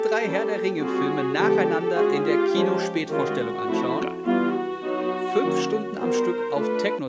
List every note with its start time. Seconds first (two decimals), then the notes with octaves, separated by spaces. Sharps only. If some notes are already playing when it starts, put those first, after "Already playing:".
Already playing: G4 A4
0.22 G3 A#3 C#4
0.79 G3 C4 F4 F#4 G#4
1.37 D3 F3 G#3 B3 G4 A4
1.94 G#3 C#4 F4 F#4 G#4
2.24 F4 G4
2.52 F3 G#3 C#4 F4
3.09 D#3 G#3 C#4 F4 F#4
3.68 F3 A3 C4 E4
4.25 E3 G3 B3 F4
4.54 F#4
4.82 F#3 B3 D#4
5.40 D#3 F#3 A#3 C#4
5.98 D#3 G3 B3 A#4 C5
6.56 A3 D4 F4 A4 B4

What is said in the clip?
drei Herr der Ringe-Filme nacheinander in der Kino-Spätvorstellung anschauen. Oh, fünf Stunden am Stück auf Techno